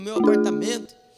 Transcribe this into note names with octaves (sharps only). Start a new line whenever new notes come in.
A3 D4 F4 G#4